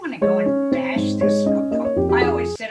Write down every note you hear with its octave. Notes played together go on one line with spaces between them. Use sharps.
G#3 C#5
C#4
C4
G#2
G#3 C#5
C#4 D#5
A#3 D#5
C#5
F2 G4
G4
F3 G#4